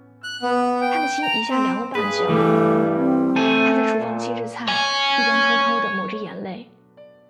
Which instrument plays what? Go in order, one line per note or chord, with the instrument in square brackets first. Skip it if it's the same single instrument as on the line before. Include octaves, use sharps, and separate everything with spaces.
[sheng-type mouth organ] F#6
B3
G5
A#5
C4
[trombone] G2 [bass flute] G#4 [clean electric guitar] B4
[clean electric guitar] E3 G3 [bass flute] A3
[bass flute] C4
[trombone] A3 [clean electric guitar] A4 C5 G#5
[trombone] A#2
[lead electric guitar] C#5 G#5